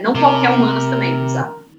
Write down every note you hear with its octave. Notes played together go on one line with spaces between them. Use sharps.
C3 A#4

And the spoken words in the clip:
Não qualquer humanas também, mas a